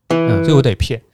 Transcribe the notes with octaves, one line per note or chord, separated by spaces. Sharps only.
E3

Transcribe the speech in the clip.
嗯，所以我得骗。